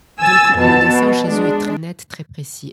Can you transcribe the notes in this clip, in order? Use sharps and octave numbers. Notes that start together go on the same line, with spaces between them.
G#5 E6 A6
F2 B2 A5
B2
G#3 D4